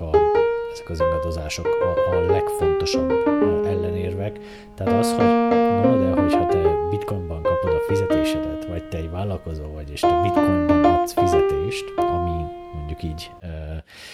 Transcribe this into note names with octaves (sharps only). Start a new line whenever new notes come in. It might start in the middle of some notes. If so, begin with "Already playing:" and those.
G#4
A#4
C5
A#4
C5
C5
A#4
G#4
G4
C4
A#4
D4
G#3
A#3
A#3
A#3
C4
D4
F4
G4
G#4
C5
A#4
A#4
D#4
F4
D4
D4
F4
F4
G4
F4